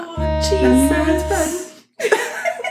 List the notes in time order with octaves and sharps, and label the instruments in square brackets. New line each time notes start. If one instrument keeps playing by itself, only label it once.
[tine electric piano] D2 [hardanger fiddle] D#4